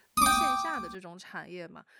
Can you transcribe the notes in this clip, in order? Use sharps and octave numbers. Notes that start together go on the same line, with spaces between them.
G5 D6 D#6